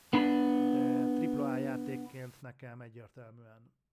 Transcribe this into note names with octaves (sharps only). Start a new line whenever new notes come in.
B3 D4 B5